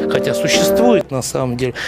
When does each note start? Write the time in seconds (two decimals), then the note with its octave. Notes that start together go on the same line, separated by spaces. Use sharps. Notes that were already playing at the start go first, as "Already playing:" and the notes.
Already playing: G3 A#3 D#4 G4 C5
0.13 D5
0.53 G3 A#3 D#4 G4 D5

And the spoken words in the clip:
Хотя существует на самом деле.